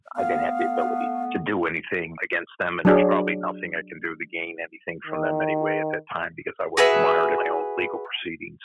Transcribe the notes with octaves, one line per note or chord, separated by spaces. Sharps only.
A3 B3 F5
F#3 D4 G#4
D#3
F#4 G#4 B4 E5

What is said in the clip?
I didn't have the ability to do anything against them, and there's probably nothing I can do to gain anything from them anyway at that time because I was mired in my own legal proceedings,